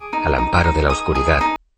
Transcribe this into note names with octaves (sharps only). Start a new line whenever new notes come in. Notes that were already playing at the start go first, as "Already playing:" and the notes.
Already playing: G#4 D6
D#4
D#4
D#4
G#4 D#6
G#4
D#4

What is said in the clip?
al amparo de la oscuridad,